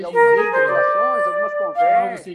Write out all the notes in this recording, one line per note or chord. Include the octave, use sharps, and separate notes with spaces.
A#4
G#4
C5
D5
F5